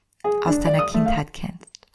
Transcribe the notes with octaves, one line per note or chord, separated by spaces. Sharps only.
G#4
D4
D5
D#6
A3
F5